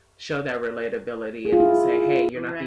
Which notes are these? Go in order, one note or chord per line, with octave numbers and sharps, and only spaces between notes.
G#4
F4
E4